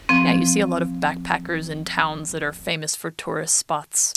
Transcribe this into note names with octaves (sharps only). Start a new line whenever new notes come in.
F3 C4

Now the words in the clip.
Yeah, you see a lot of backpackers in towns that are famous for tourist spots.